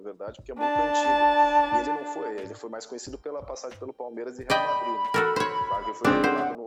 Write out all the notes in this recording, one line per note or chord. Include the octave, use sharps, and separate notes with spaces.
D4 A5
D5 D#5 G5 B5
F#4 A4 A#4
C5 C#5
C#3 G#3 C4 D4
C5 F#5